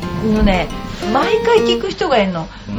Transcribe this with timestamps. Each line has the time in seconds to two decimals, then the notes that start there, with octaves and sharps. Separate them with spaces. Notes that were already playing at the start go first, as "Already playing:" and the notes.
0.02 F3
0.36 D2
0.54 A3
0.70 C4
1.02 F4
1.22 A#4
1.57 A#3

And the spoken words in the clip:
のね毎回聞く人がいるの、うん。